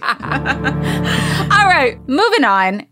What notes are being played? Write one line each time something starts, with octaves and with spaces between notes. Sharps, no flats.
D2 A2 D3 F3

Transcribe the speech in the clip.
All right, moving on.